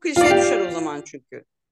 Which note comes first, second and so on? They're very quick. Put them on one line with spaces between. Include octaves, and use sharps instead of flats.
F4 D5 F5 G4